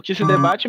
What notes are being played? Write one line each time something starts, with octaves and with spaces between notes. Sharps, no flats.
D#3 D6
D3
C#3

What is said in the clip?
que se debate